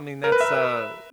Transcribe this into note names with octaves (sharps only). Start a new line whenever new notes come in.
A#4
B4
E5